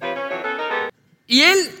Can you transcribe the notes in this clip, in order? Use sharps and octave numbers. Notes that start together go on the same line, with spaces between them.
C3 F3 B4 C#5
C#4
F2 E3 F#3 C#5
B3 C#4 A4
D#4 A#4
G#3 B3 G4 A4 A#4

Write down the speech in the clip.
Y él,